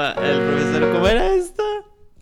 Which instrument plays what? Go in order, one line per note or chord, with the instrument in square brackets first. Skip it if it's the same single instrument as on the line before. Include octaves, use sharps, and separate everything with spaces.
[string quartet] A#2 F#3 A#3 [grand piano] A#4 C#5
[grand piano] A#4 C#5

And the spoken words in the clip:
el profesor, ¿cómo era esto?